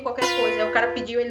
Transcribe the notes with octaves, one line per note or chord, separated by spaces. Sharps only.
F4 B4